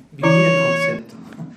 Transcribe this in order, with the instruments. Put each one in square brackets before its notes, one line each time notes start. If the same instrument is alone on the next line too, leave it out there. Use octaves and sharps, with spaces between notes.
[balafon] E3 E4 A#5 [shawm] C#5